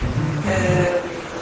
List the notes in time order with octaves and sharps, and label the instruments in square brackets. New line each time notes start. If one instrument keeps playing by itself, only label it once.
[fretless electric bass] F#1 C#2 B2
A#2 D3 E3
D3
G2 G#3
G2 F#3 A#3
G2 D3 E3 G#3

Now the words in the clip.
eh,